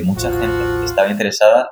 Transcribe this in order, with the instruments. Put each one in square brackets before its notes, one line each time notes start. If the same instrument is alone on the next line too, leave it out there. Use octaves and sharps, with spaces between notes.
[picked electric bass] A1 D#2 [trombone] F3 [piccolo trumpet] F4 [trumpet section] F#4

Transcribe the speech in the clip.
mucha gente estaba interesada